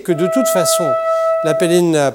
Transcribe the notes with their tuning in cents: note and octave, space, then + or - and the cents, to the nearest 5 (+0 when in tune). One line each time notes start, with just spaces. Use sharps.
E5 -15